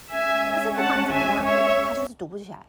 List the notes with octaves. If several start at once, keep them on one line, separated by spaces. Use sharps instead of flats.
G#3 C#4 E5 G#5
F#5 A5
E5 G#5
C#5 E5